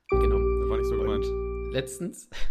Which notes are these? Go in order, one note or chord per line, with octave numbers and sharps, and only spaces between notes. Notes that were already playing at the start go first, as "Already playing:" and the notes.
A#1 G4 D6 D7